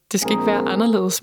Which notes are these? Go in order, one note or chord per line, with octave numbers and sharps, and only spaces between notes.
A#1 G#3 C4 G#4 A#4 C5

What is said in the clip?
det skal ikke være anderledes,